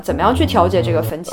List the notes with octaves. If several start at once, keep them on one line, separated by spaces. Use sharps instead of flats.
E2
E2
F2
F#2
A#2
A2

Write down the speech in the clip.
怎么样去调节这个分歧？